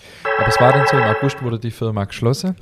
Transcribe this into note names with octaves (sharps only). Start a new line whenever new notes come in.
A4 C#5 G5 G#5 B5 E6